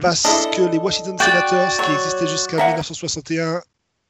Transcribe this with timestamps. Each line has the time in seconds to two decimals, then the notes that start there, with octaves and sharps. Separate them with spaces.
0.25 D4 E4 A4 D#5
1.20 F#4 D5 G5
1.79 F#3 C#5
2.58 A#3 E5 F#5